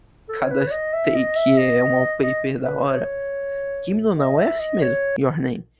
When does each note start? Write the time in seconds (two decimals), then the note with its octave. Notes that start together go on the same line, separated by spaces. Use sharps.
0.29 A4
0.40 C#5
0.50 B4
0.67 C#5
0.71 D#5
0.93 E5
1.15 D#5
1.36 E5
1.57 D#5
2.23 D#5
2.65 B4
2.83 B4
2.87 C#5
4.17 D#5
4.38 E5
4.59 D#5
4.81 C#5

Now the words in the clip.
cada take é um wallpaper da hora. Kimi no não é assim mesmo, Your Name.